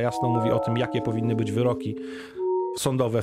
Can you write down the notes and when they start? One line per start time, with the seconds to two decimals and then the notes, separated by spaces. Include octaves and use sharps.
0.06 E4 B4 D#5 F#5 A#5
0.34 C#5 E6
0.54 D#4 F5 A5
1.00 C4 G#4 A4
2.35 F#4 A#5
2.60 A#4 B4